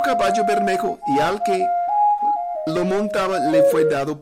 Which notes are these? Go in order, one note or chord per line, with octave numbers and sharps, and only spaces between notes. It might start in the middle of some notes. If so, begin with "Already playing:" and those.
Already playing: F5
G#5
F5
F5
G#5
G#5
F5
D#5
F5
C#5
A#4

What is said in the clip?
caballo bermejo y al que lo montaba le fue dado